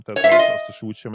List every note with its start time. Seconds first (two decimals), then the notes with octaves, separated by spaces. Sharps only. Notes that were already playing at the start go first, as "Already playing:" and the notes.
0.16 C#5
0.24 E5
0.31 F4
0.39 D#5